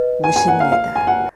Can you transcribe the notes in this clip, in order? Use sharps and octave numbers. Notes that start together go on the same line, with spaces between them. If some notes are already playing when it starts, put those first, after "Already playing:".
Already playing: B4 D#5
G#5
G#5
F#5
F5
F5
G#5
F#5